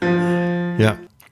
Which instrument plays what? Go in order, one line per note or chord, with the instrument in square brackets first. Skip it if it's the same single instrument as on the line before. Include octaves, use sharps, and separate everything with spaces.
[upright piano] F3